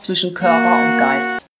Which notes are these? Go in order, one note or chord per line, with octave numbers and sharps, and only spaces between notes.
A#3 F#4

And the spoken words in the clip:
zwischen Körper und Geist.